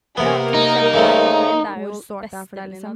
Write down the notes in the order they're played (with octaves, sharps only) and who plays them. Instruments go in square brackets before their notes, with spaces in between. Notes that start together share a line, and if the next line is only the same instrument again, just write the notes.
[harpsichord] C3 B3 [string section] A#3 A#4
[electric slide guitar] D#4
[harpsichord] C#3 A3 C4